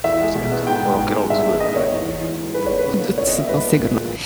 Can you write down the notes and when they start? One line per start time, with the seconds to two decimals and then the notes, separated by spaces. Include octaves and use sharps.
0.04 E2 E5
0.20 G#3
0.35 B2
0.52 B3
0.67 G#2 G5
0.83 G#3
0.98 G#2
1.14 G#3
1.30 G2 E5
1.46 A#3
1.60 G#2 D#5
1.76 B3 C#5
1.92 E2
2.07 E3
2.24 G#2
2.39 G#3
2.54 G2 B4
2.66 B3 C#5
2.79 B4
2.86 C#3
3.01 A#3
3.18 A#2 C#5
3.28 D#5
3.33 B3
3.38 E5
3.48 G2 B4
3.64 G#3
3.79 A#2
3.95 A#2